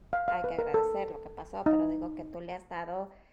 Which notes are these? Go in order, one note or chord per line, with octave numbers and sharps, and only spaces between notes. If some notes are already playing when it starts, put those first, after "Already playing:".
F5
F5
B4
A#4
A4
D#4